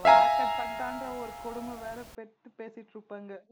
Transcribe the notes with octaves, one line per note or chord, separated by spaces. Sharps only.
E5 F5 G#5 A#5